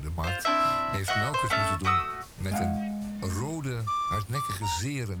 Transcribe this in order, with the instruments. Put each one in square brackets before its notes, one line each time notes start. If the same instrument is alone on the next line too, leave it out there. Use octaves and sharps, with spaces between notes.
[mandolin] F4 C5
C4 D4 E4 E5
F#4 D#5 E5 F#5
C5
A3 C#4 E5 A5
A3 F#4 D#6 E6
[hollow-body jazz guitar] G#3 F5 F#5
[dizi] D6
D6
A#5